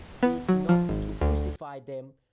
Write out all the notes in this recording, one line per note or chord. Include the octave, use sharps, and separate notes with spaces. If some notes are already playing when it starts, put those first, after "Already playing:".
B3
F#3
F3
G#1
D2